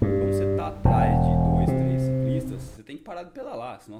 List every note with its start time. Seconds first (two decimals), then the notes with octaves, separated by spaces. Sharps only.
0.02 G2
0.85 E1
1.68 C3